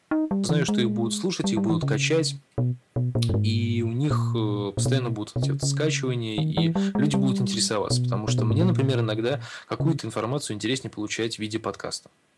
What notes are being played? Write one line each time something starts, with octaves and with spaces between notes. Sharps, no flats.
D#4
G3
E3
G#3
G3
G3
E3
C#3
B2
B2
A#2
G2
G#2
A#2
A#2
B2
B2
C#3
C#3
D#3
E3
G3
G#3
G3
B2
B2
A#2
G#2
A#2
C#3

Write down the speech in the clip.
знаю, что их будут слушать, их будут качать, и у них э, постоянно будут эти скачивания, и люди будут интересоваться, потому что мне, например, иногда какую-то информацию интереснее получать в виде подкаста